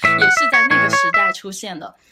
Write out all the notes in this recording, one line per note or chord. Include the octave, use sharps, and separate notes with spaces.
A2 E3 E5
F#5
E5
C#5
A2 E3 C#5
C#5
E5